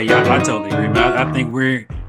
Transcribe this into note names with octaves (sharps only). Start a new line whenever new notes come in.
A2 D3 E3 F#4 B4 D#5
G2 C3 D#3 F3 F#3 B3
D#4
C2 G#2 D3
F4 F#4 E5
D#2